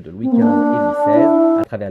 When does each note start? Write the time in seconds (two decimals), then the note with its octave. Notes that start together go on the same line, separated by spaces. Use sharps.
0.22 C4
0.32 A#3
0.42 D4
1.14 E4